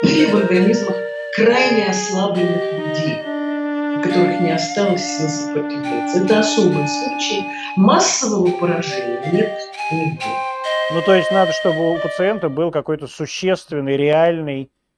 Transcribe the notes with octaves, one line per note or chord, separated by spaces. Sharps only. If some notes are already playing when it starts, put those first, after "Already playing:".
Already playing: A#4
C5
D5
C5
C5
D5
G#4
G4 D#5
D#4
D4
F5
D4
G5
G#5
G#5
G4 G5
D5
F5
D#5
G5
G#5
C5 G5
D#5
D5